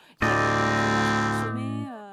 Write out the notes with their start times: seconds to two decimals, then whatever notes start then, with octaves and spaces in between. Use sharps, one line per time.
0.22 D2 A2 C4 D5 D#5